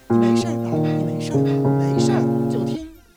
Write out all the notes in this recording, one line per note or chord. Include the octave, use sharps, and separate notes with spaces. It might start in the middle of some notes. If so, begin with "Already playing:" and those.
A#2
A#2
D#3
D#3
C#3
C#3
A#2